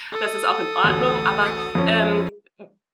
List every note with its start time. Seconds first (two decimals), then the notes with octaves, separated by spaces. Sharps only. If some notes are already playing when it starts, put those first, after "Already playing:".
0.13 A4 D#6
0.84 A1 D2
1.75 F2 F3 C#4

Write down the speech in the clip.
Das ist auch in Ordnung. Aber ähm,